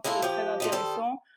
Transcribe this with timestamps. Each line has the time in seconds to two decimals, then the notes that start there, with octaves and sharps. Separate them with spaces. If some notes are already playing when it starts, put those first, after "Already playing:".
0.04 G#3 A#3 E4 F4 A4
0.22 F3 G4
0.60 F3 A3 D#4
0.72 D#3 G3 A4 C5